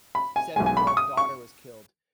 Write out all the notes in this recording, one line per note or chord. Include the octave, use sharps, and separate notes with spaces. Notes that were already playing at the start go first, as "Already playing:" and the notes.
B5
G#5
B1 B2 G#3 G#5
G#5
B5
C#6
D#6
C#6